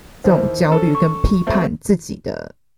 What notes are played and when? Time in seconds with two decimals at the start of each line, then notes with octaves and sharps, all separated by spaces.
0.24 D#2 E3 C5
0.68 C#4 A4
0.95 C#6
1.47 A3 C4 F#4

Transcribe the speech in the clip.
这种焦虑跟批判自己的